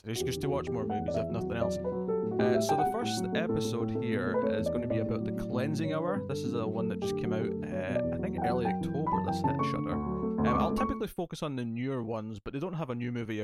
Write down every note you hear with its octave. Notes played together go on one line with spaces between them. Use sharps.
F#4
E2 G4
D3
F#4
E2
E2 G4
A3
F#5
E2
D5
E2 E5
F#3
F#4
E2
F#3 D5
F#3
B4
F#3
G3 A4
A2
F#4
A2 G4
F#4
G3 E5
G3 G5
F#5
G3
A2
F#3
A3
A2 A4
A2
A2
A3
B2
A3
B4
A3 C#5
E2
D5
B2
A2 D5
A2
F#3
A2
A2
F#3
D3 C#5
D3
B4
G2
D3 A4
G2
A4
F#3
F#2 A4
A3
G4
D3
F#2 F#4
A3 G4
A4
D3
F#3 C#5
B2
D5
E2
F#3
E2 G5
F#5
F#3
F#2 G5
E3
F#2
B5
F#2 A5
E3 G5
C#3 A5
A3 C#6
D3
D2
F#3
A3
D2
C#6
C#2 D6
A3
C#6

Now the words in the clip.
just to watch more movies if nothing else. Uh, so the first episode here is going to be about the cleansing hour. This is a one that just came out, uh, I think early October. This hit Shudder. Um, I'll typically focus on the newer ones, but they don't have a new movie